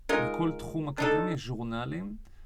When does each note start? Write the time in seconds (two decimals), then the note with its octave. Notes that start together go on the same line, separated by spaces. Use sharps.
0.09 G#3 D#4 F4 A#4
0.98 D4 D#4 A4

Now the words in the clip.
בכל תחום אקדמי יש ז'ורנלים,